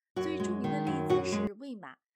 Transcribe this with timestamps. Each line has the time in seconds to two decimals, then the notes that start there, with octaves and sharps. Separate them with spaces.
0.16 F#2 F#4
0.40 G#3
0.64 D#3
0.87 F#2
1.10 F#2 F#4
1.32 G#3